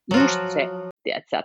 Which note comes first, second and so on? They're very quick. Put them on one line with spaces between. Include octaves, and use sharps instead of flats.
F#3 F4 F#4 F3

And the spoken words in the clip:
just se tiedätkö,